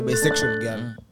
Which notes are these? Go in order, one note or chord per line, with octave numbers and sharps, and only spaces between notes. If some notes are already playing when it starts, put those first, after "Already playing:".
Already playing: A3
F#6 A6
D4
F#6 A6
F#6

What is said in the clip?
bisexual girl.